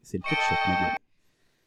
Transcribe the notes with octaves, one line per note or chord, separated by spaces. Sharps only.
A4 D#5 G5 C#6 C#7 D7